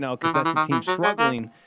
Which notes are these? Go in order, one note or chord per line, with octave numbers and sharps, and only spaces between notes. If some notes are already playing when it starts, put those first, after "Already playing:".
E3
D#3
E3
D#3
E3
F#3
G#3
A#3